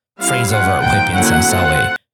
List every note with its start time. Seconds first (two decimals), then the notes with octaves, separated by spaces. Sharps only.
0.19 G3 C4 E4 F5
0.51 G#3 C#4 F4 F#5
0.83 F3 A#3 D#4 G5
1.14 D3 F#3 A#3 C#4 E4 F#5
1.47 A3 C4 F4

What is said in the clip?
phrase over 会变成稍微